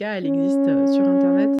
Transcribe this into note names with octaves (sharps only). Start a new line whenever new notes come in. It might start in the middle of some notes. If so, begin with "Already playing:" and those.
C#4